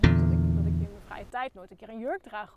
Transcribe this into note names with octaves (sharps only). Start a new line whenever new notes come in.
E2 A#2 D3